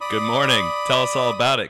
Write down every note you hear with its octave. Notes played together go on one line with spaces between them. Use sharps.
D5 B5 D#6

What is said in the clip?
good morning. Tell us all about it.